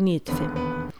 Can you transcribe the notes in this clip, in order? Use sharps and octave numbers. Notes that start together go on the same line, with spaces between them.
E1 D#2 D3 B3 B4
B3 B4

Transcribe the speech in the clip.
9 til 5